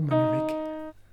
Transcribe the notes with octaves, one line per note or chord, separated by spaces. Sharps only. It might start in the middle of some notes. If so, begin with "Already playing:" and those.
D#4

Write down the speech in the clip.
man jo væk.